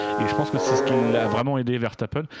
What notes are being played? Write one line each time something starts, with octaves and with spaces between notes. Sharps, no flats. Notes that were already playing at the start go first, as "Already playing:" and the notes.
Already playing: G#2
F#2
C3
C#3
C3
D3
D#3
G#3